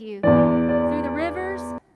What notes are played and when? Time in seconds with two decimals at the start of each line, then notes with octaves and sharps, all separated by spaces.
0.23 E2 E3 D5
0.69 D5